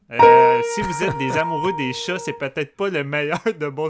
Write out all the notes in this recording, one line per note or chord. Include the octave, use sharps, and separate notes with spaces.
A#4 A#5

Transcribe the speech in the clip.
Euh, si vous êtes des amoureux des chats, c'est peut-être pas le meilleur de bon